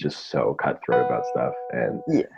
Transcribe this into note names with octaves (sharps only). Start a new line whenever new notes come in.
B4 F#5